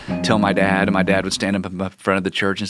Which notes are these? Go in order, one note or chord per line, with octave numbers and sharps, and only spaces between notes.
F#2 F3 C4 D#5 G#5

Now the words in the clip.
tell my dad, and my dad would stand up in front of the church and